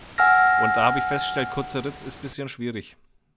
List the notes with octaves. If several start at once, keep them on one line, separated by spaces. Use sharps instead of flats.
F#5 G#5 E6 F6 A#6